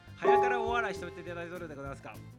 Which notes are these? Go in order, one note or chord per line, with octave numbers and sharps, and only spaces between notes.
G4 G#4 E5 G#5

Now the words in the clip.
早から大笑いしておいていただいておるでございますか。